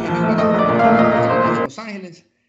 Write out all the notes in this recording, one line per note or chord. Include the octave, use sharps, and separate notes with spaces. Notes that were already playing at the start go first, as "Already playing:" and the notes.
Already playing: A#1
F3
A3
A3 D#5
A#1 D5
A#2
A3 F5
A#2 D#5
A#2
A#1 C5
A#2